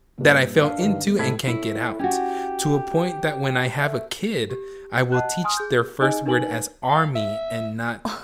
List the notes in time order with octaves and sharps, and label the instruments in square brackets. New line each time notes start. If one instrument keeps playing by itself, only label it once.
[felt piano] G2 A#2
[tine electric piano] D4 F5
[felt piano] G2 D3 D#3
E1 A3
[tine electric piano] A2 G#3 A4 [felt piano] G#6 B6
[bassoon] A2 [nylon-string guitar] E4
[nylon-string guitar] C#4 F#4 [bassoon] G4
[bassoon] A3
[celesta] G4
D#5 F#5 A5 F#6
G#5 C6 D#6 F6
G#4 G6
D#4 G#4 D#5 G#5
D4 D#4 A#4 B4 G#5 F#7
[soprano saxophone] F5
E5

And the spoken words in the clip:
that I fell into and can't get out. To a point that when I have a kid, I will teach their first word as army and not